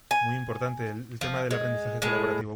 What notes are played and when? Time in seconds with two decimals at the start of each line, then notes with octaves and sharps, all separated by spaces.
0.11 G#5
1.21 F3
1.51 G#3
2.02 A2 G#3